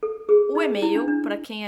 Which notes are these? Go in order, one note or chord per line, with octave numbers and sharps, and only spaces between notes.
A4
G#4
D#4
E4
D4
D4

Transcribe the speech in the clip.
o e-mail, pra quem